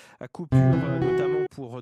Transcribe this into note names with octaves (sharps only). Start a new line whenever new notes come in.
C3
E3
F#4